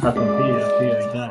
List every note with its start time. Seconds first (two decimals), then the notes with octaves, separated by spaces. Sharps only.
0.16 G#3 D5 D6